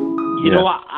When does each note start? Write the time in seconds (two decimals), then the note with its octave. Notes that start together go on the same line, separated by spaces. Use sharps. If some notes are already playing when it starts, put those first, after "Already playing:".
Already playing: C#4 E4 G#4
0.18 D#6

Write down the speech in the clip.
You know, I,